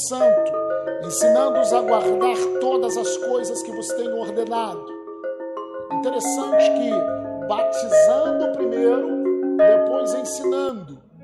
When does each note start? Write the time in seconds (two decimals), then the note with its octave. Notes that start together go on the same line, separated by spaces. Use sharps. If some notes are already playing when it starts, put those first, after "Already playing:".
0.20 A4 D#5
0.37 E4
0.54 A4
0.70 C5
0.87 E4 C#5
1.04 A4
1.21 E4 D#5
1.38 A4
1.55 C5 E5
1.71 F#4
1.88 C5 F#5
2.04 F#4
2.21 F#4 C#6
2.39 F#4
2.55 C5
2.72 F#4
2.89 E4
3.05 C5
3.22 C5
3.39 E4
3.56 E4
3.72 E4
3.89 C5
4.06 C5
4.23 E4
4.39 E4
4.56 G#4
4.74 G#4
4.89 E4
5.07 G#4
5.24 C5
5.40 E4
5.57 G#4 C6
5.74 C5
5.91 C#4 A5
6.08 C5
6.24 C#4 F#5
6.41 G#4
6.52 D#5
6.58 C#4 E5
6.74 C#4
6.91 A4 E5
7.08 C5
7.24 D#4
7.42 C5
7.58 A4 E5
7.75 C5
7.91 A4 D#5
8.08 A4
8.25 C#4 C#5
8.42 C5
8.59 F#4
8.76 C#4
8.93 C5
9.09 C#4
9.25 F#4
9.43 C#4
9.59 A4 D#5
9.76 D#4
9.93 A4
10.10 D#4
10.27 D#4
10.44 F#4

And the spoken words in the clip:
Santo, ensinando-os a guardar todas as coisas que vos tenho ordenado. Interessante que batizando primeiro, depois ensinando.